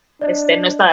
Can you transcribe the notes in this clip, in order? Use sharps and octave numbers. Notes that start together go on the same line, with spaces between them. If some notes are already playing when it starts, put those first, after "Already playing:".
D4 D5 D#5